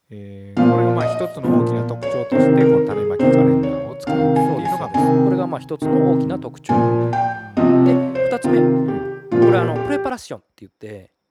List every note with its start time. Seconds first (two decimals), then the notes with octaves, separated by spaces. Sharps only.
0.57 A#2 F3 F5
1.00 D#5
1.44 A#2 F3
2.03 C#5
2.32 C3 D#3 C5
2.60 A#4
2.91 G#4
3.19 C3 D#3 C5
3.63 C#5
4.07 C3 D#3 F5
4.36 G#5
4.65 G#5
4.94 C3 D#3 G#5
5.82 C3 D#3
6.69 A#2 F3 G#5
7.13 G5
7.57 C3 F3 D#5
7.86 C#5
8.15 C5
8.44 C3 D#3 F4
8.88 G4
9.31 A#2 F3 F4
9.42 G4
9.52 F4
9.76 G4